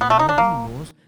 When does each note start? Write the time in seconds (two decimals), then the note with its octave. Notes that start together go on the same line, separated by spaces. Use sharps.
0.01 B3
0.10 A3
0.19 D#4
0.29 D4
0.38 A#3